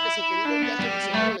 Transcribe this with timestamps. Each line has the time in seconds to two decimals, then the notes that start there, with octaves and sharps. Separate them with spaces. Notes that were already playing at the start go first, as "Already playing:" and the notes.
Already playing: E4
0.45 D4
0.62 B3
0.79 G3
1.13 A3